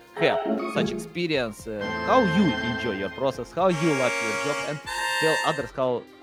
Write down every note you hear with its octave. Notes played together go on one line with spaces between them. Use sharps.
G#4 E5 F#5 G5 A#5
G#3 A3 C#4 E4 F4
C#6 D#6
E3 G3 A3 F4 G#4
E2 A2 C4 A5 C6 G6
A#3 C#4
C5 A5 A#5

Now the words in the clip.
have such experience how you enjoy your process how you love your job and tell others how